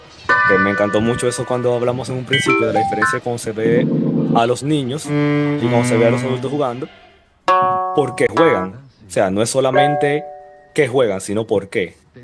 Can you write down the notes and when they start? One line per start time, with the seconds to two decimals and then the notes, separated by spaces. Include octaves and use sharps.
0.29 B4 D5
2.33 G6 B6 C#7 F#7 G7
2.46 E4 G4 E6 D7
2.62 D5
2.76 G5
3.02 C6 E6 F#6 G6 A6
3.65 D3 D#3 F3 A3 A#3 C4
5.07 D3
5.63 B2
7.48 F#3
8.37 E3
9.74 G4 D5 F#5